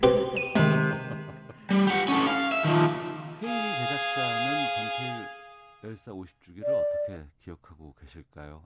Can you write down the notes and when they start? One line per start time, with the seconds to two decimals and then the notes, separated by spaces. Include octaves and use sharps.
0.03 C4 G4 B4
0.37 D#7
0.55 C3 D#3 G#3
1.71 G3
1.87 G4 F#5
2.08 C#4 A4
2.27 F5
2.52 E5
2.64 D#3 F3
3.44 G#4 F5
6.62 D5